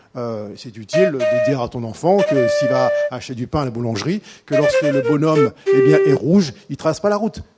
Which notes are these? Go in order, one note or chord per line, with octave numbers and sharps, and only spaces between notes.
D#5
D#5
D5
D#5
D5
D#5
D5
C5
D5
C5
A#4
A4
G4